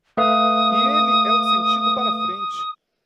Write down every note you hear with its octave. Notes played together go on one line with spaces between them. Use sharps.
A3 B4 F5 D#6